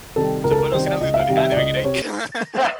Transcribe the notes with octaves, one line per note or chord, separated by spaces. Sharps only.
C3 D#3 G3 A4
C#2 A#4
A4
A#4
C3 D#3 G3 C5
D5
C#2 D#5
E5
F5
C3 D#3 G3
E5
D5
C#2 D#5
C5
C3 C#5